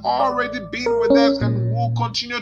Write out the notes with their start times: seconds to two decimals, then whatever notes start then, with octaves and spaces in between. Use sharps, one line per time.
0.20 D5
0.86 A#4
1.10 C#4
1.41 A#2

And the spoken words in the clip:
already been with us and will continue